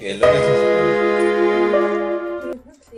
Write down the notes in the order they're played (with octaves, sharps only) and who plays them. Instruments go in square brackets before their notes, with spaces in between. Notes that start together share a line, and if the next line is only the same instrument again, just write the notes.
[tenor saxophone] G#3 [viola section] F4 [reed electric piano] B4 [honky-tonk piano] D#5
[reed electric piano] D5